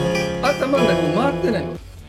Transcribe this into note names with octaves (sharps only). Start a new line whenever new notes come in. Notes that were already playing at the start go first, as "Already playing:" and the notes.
Already playing: C#2 C#3 F3
G4
G4
F2 E3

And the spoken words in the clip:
頭の中も回ってないわけ。